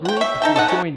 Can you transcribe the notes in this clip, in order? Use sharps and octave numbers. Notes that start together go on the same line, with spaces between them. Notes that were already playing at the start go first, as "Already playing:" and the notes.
F#5 G5
C#5 E5
D#4 A4 G5
A4 D#5 F#5
C3 G#3 C#4